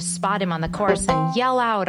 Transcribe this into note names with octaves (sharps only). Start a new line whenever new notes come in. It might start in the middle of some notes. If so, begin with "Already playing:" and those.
Already playing: F3
F3
D3
G3
G3
D3 C4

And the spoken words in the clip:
spot him on the course and yell out